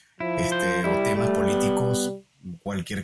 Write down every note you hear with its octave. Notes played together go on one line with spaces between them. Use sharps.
F3 E4
C5
G3 E4
G3 A3
B3